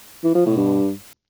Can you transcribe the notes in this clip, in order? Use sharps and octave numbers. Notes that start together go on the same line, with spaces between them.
E3
F3
A2
G2